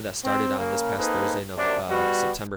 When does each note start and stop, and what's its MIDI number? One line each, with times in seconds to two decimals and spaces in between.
0.24 0.57 60
0.58 0.94 49
0.58 0.94 58
0.97 1.35 58
0.97 1.35 60
0.97 1.35 63
0.97 1.35 68
0.97 1.35 69
0.97 1.35 71
1.57 1.77 42
1.57 1.77 48
1.57 1.77 58
1.57 1.77 62
1.89 2.31 55
1.89 2.31 59
1.89 2.31 66